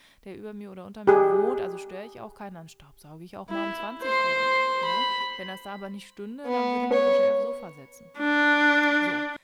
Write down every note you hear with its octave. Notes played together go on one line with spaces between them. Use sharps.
G4 G#4
E4
C5 C6
B5
B3
C#5
D4